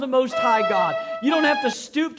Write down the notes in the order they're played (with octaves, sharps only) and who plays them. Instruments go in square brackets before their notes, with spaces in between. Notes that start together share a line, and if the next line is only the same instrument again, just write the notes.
[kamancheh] E5
G#5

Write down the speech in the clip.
the Most High God. You don't have to stoop